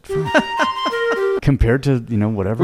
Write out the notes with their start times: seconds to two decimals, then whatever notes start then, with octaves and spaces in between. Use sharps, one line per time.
0.09 G4
0.25 A#5
0.57 C6
0.76 C6
0.91 A#4
1.16 G4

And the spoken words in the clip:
Fuck. Compared to you know whatever.